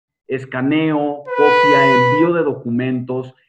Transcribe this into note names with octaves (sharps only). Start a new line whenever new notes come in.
B4